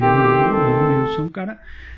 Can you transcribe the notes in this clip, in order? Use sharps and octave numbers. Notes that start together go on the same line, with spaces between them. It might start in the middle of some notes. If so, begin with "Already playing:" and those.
Already playing: D#3 A3 C4 G4
A4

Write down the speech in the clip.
Não, não, eu sou um cara